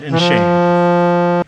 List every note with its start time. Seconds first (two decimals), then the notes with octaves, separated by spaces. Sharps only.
0.12 E3
0.19 F3